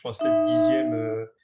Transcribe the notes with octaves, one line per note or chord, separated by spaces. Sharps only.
D#4 E5